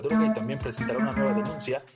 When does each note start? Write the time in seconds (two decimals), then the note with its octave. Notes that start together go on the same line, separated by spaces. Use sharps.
0.11 A3
0.81 A#3
0.99 A3
1.16 G#3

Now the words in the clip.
droga y también presentará una nueva denuncia